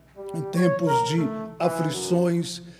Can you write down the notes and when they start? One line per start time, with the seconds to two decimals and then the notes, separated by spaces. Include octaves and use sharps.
0.17 G3
0.55 C#5
0.87 A#4
1.17 A3
1.61 E3
1.93 F#2